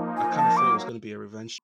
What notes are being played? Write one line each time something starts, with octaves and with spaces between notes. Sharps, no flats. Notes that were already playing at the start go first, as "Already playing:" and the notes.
Already playing: F3 A#3 D#4
G#5
A5
F#3 A#3 D6